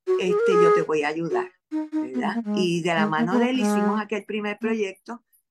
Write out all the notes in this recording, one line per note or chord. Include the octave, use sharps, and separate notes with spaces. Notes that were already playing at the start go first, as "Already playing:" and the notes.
F#4
G#4
A#4
G#4
F#4
D#4
D#4
B3
G#3
A#3
G#3
G#3
A#3
B3
A#3
A#3
G#3
A#3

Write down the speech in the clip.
este, yo te voy a ayudar, ¿verdad? Y de la mano de él hicimos aquel primer proyecto,